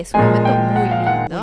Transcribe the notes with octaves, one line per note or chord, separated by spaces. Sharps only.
A#2 F3 G#3 G#5
G5
F#5
F5
F#5